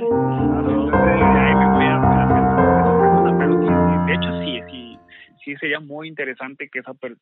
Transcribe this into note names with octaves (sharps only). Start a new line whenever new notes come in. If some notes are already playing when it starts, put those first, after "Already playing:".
Already playing: A#3
C3
D2
D2
C2 C5
C2
G3
C3
C2
C2
F2 C5
A#3
G4
F3
D3 F4
F2